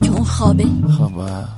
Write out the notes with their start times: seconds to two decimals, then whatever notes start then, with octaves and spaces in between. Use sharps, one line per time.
0.01 A#1 E3 G#3 D4
0.16 E1
0.45 F#2 D#3 F#3 C4
0.63 G1 F2 B3 D4
0.83 D3 D#3